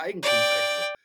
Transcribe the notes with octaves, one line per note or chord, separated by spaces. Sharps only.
D5 G5